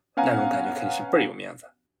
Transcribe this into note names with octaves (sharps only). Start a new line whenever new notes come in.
B3 C#4 F5 F#5 G#5 A#5